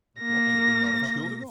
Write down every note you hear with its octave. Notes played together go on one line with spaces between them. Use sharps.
A#3 A#6